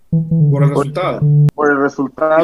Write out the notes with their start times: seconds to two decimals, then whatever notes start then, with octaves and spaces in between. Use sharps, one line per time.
0.12 E3
0.31 E3
0.41 D3
0.50 C#3
0.60 D3
1.21 D3